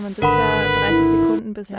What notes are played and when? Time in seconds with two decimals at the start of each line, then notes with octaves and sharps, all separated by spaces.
0.22 G#1 D3 A#4 B4 F#5 B5
0.88 E4